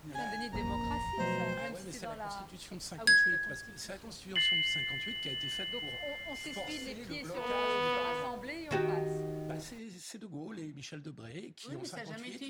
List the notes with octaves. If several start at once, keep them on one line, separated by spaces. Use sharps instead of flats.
G#5
E1 A1 F2 A#3 A#5
B2 F3 F#3 A3 C5
G#6
A6 C7 F#7
B3
D#3 F#4 G4